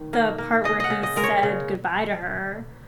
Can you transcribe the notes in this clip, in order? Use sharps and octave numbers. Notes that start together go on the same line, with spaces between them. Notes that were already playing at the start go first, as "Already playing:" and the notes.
Already playing: D#3
A#3
A#3
C#3 D#5
D#5 F#5
C#3
D#5
G#3 A#4
C#5
C#3